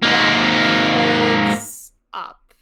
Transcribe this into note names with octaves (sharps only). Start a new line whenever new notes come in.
G#2 A#3